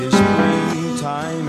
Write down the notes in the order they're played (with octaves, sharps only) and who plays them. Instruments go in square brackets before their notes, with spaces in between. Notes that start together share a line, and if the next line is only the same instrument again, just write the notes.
[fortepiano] G3 [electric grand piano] G#3
[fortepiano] G2